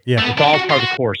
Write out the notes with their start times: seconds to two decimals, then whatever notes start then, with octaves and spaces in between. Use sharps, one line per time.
0.18 A3
0.22 B3
0.38 D4
0.54 F#4
0.70 F4
0.80 F#4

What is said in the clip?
Yeah. It's all part of the course.